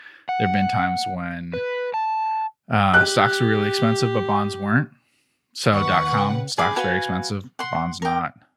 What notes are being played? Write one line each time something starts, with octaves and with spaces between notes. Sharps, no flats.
F#5
B4
A5
G4 F#6
D#2 B4 F#5 C#6
C#3 G5
G#4 B5 D6
F#4 B4 F5 G#5
F#5 C6
A#4 G5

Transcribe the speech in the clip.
There have been times when uh, stocks were really expensive, but bonds weren't. So dot com stocks very expensive, bonds not.